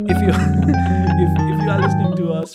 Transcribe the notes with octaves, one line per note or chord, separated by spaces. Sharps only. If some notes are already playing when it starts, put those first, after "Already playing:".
Already playing: G#3
F2 F#5
F#3
D3
F2
F2 G5
F#3
D#3 G#5
D#3
D#3 A5
F#3
G#5
G#2
G5
F#3
E3 C#5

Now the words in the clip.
if you if, if you are listening to us